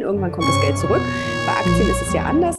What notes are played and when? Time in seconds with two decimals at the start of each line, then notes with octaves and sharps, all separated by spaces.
0.11 F#2 D3
0.41 G2 C3 C#4 C#6
0.81 F1 B2 C#5
1.17 A#2 D#3
1.68 A#1
2.05 E2 G3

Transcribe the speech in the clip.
Irgendwann kommt das Geld zurück. Bei Aktien mhm. ist es ja anders.